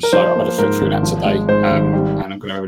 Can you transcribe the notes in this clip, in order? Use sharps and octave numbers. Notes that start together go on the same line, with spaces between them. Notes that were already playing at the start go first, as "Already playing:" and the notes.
A#4
F3 C5
A#3
G#2 A#4
G#1
F3
G#3
G#2 C5
G#1
G3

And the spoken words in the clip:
So I've had a flick through that today, um, and I'm going to have a